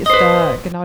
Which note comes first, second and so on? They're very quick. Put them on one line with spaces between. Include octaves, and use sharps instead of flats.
D#5 C5 B4